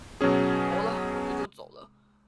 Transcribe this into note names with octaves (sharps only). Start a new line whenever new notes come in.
B2 F#3 C#4 G#4